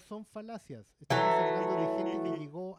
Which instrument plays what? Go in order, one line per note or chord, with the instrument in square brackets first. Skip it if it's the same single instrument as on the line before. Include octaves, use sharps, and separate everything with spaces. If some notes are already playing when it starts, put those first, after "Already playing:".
[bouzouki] E3 F#3 A3